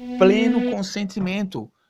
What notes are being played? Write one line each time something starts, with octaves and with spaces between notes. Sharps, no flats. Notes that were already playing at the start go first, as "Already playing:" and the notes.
Already playing: B3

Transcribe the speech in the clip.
pleno consentimento